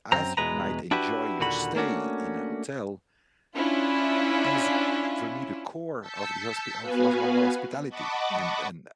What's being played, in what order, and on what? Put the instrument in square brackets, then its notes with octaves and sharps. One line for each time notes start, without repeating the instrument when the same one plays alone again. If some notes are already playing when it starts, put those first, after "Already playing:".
[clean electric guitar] F#2 C4 A#5
E2 B2 G#3 B4 A#5
D4 E4 F#4 G4 B4
D#2 A#2 D3 F#4 B5
A3 A#3 C#4 D4 F#4
[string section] C#4 D4 E4 F4
[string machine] A5 E6 G6 B6 C#7
B3 F#4 B4 F5 G#5
D#5 F#5 A5 B5 C#6 D6